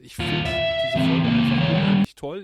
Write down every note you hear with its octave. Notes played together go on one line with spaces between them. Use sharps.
D#2 F4
E5
E3 C4
C#2 A#3
E3 C#5
D#3 G3